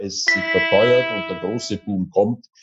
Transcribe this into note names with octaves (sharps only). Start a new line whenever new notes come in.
E4 B6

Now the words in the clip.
es sich verteuert und der große Boom kommt,